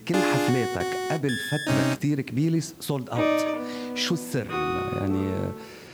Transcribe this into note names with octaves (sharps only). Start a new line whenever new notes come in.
D4 F4 G#4
F#4
F#4
G#6 A6
C3 C#4 D#4
D#4 D5
B3
F#4 D#6
A3